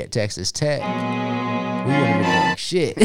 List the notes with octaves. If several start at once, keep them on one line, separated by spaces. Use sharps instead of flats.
A#2 F#3 G#3 B3
F3 C4 C#4 F4
D#3 A5 B5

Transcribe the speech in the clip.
at Texas Tech, we wouldn't have been doing shit.